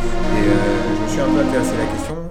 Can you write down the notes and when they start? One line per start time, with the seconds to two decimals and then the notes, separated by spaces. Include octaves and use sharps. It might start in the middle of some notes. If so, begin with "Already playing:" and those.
Already playing: A#2 F#3 F4
0.23 D#4
0.75 A2 F3
1.28 C4
1.80 F2 C#4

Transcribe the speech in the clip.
Et je me suis un peu intéressé à la question.